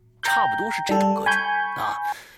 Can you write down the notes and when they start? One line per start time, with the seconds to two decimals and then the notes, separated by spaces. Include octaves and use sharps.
0.23 G5 A#5 G6
0.89 G3 A4
1.26 G#5 B5 C#6 G6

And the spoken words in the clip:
差不多是这种格局啊。